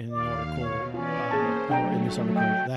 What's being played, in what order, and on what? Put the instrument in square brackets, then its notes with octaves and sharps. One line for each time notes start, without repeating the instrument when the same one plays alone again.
[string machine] D#2 F5 [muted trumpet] D5
[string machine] B2 [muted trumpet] C#5
[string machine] E3 B3 D5 [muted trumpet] C#4 [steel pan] F4
[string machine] A#3 C5 [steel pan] G#4 A5
[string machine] F#3 A3 [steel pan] D4 G5 A#5
[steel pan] D#5 [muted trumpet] G5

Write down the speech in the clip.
in an article uh, or in this article that